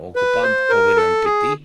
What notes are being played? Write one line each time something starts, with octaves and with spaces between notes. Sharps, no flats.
B4
C5
A#4
A4
G#4